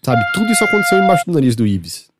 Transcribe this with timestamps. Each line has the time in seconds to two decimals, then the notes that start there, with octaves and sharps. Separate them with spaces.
0.10 F5